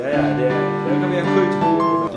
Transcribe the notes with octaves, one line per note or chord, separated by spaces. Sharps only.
D3
G3 D4
D3
G3 D4
E3 A5
C6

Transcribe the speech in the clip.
Ja, ja, der, da kommt ja ein Kultvideo, genau.